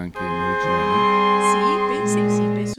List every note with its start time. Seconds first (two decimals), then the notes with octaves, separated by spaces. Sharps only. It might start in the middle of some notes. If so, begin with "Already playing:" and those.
0.16 C4 G#4 C5
0.64 G3 C6
1.97 A#2 G#3